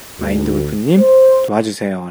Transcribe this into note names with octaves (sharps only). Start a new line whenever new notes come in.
D2
C5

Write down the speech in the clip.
마인드 골프님 도와주세요.